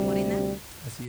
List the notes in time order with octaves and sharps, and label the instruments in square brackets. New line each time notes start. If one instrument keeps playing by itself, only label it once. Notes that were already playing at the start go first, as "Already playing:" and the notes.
Already playing: [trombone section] D2 C3 G3